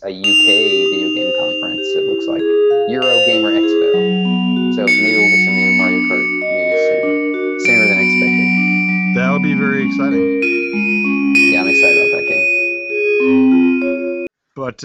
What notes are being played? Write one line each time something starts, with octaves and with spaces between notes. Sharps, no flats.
D#4 F7
G4
D#4
C5
D#4
G4
E4
G#4
F5
C5 F7
E4
G#4
F#3
B3
F#4
D#4 C#7
F#3
B3
D4
F#4
D#5
A#4
D4
F#4
F#3 D7
B3
F#3
D4
F#3
B3
G#3
C#4
A#4
F4 D#7
G#3
C#4
F4 D#7
G#4
F4
C#5
F4
G#4
C4
F4
C#5